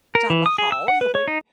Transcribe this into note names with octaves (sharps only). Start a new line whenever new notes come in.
A#4
E3
D#6
G#4
E6
F#5
B4
C#5
D#4